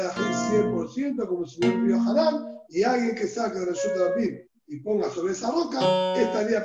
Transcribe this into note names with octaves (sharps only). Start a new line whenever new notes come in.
A#1 C3 A#3 E4 F4
B1
A#3
C#5
F#3